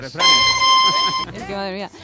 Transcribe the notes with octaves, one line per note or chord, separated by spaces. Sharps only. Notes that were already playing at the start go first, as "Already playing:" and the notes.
C6 C7
C6